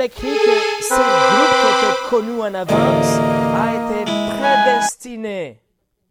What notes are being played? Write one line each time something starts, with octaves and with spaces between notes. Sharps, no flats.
G#4 A4 G#5
C4 B4 C5 B5 D6
A1 D2 A#3 D#5
G#3 E4
B4 G#5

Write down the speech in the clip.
écrit que ce groupe qui était connu en avance a été prédestiné.